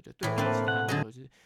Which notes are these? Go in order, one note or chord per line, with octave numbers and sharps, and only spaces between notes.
A2 E3
A#3 C4 D4 B4 C5
F#5
D3 F#3 G#4 D#5